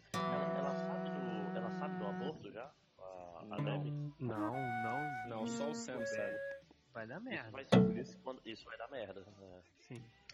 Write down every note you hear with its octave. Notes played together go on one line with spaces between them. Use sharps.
E3 F#3
D3
D#4
F#5
A#3
C#5
B1 A3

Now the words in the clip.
Ela, mas... ela, sabe do, ela sabe do aborto já? A, a não. Debbie? Não, não. Não, só o Sam sabe. Vai dar merda. Isso vai, ser um, por isso... isso vai dar merda. Né? Sim.